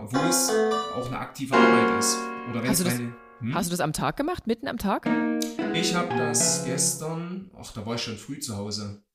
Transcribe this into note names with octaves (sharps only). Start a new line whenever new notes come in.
C4 C#4 F4 B4
A3 B3 F#5
D5 B5 D6
G3 A#3 C#4 F4 F#4 C5
A#3 D#4
G#3 B3 E4
A#2 G4 G#5
C#3 F3 B4 E5